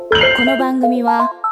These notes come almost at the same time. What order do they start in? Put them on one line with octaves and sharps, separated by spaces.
G6 F#7 F7 C7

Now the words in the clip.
この番組は